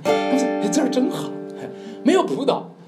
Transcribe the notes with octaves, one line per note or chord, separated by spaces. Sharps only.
G3 D4 A4 F5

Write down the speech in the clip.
他们说：“哎，这儿真好，没有扑倒